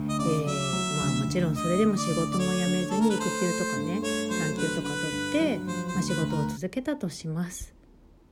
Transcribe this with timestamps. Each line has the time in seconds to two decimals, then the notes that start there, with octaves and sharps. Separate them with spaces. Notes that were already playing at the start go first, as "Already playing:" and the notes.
Already playing: D2
0.09 D#5
0.19 C#3 D5
0.46 F#3 E5
0.73 F#3
1.01 D2
1.28 D2
1.56 D2 D#5
1.83 D2
1.97 D5
2.10 D2
2.32 D5
2.39 A3 C#5
2.66 D3
2.90 A3 A4
3.01 A#4
3.10 B4
3.20 A3 C5
3.48 A3
3.75 G2
4.02 A3 C#5
4.30 F#3 C5
4.57 D3 B4
4.84 D3 B4
5.12 G2
5.40 F#3
5.67 F3 C5
5.87 C5
5.94 D2
6.08 B4
6.22 D2
6.30 A#4